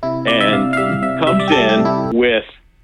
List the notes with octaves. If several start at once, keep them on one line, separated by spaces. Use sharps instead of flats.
C3 E4
C3 D5
E5
C3 F5
F5
G3 E5
C3 E5
G3 E5
D5
G4
G3 A4
G4
C3
E4